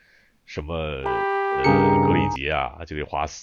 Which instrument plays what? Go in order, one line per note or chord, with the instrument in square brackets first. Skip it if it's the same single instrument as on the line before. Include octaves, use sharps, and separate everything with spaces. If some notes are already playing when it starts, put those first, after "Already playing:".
[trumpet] G4 [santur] B5
[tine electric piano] G2 C#3 C#7 [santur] D#4 G#4 A#4